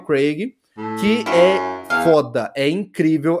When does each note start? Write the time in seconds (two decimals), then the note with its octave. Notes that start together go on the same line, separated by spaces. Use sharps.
0.77 A2
1.26 F#2 E4 F4
1.90 E2 F5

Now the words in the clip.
Craig, que é foda, é incrível.